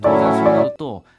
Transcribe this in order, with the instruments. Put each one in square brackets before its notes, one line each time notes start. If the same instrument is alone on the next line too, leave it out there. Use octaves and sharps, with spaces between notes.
[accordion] A2 F#3 A3 C#4 E4 [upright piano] D5
[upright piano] C#5
D5
D5